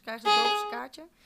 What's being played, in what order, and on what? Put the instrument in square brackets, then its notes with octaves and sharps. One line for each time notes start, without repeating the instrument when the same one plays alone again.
[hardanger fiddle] G#4